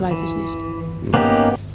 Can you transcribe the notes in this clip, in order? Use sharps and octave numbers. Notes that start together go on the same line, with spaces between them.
E3
A#3 B3 C#4 D#4 G4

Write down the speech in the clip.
weiß ich nicht.